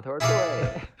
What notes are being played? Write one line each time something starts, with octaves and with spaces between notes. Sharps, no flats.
E4 G#4 A4 B4 D5 F5